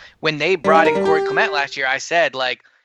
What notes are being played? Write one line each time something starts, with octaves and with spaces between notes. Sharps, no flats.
G3
D#4
A#4
G3
G4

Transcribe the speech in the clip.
when they brought in Corey Clement last year, I said like